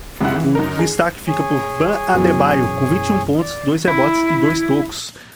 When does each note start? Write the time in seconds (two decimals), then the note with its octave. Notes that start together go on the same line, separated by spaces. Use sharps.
0.21 C#2 F#2 C3 E4 F#5
0.36 E3
0.55 F#2 D#4 A#4
0.79 G#4
1.28 G#4 C#5 G#5
2.15 F#2 B2 E3
3.41 D5
3.88 E4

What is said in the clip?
o destaque fica por Ban Adebayo, com 21 pontos, 2 rebotes e 2 tocos.